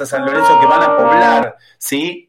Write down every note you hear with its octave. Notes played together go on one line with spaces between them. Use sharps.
C#4
A#4
D5
D4
A#3
C#5